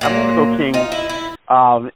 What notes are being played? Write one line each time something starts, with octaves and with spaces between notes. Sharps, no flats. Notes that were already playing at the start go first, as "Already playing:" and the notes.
A#2 F#3 A#3
D#4 F4
E4
E4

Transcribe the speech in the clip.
I'm going to go Kings, um,